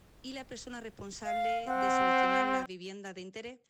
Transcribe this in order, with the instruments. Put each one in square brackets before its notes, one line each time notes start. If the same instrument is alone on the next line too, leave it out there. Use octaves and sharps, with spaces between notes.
[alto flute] F5
[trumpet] C4 [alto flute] F#5